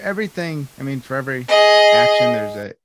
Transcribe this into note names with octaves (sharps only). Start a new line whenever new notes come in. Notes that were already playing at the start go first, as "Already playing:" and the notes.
G#4 D#5